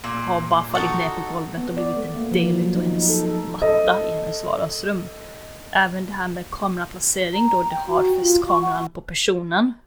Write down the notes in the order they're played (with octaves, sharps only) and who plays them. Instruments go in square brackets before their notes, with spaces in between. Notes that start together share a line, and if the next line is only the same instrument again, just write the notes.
[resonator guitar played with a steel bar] A#2
[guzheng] D#4 A4 [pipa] F#4
[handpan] B3
D5
A3
A#3
F3
F#3
D#4
D#4
A4
A4
[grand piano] A4 D#5
[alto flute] A#5
G5
F#4
F4
C#6
F#5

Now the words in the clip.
har bara fallit ner på golvet och blivit en del utav hennes matta i hennes vardagsrum. Även det här med kameraplacering då det har fäst kameran på personen.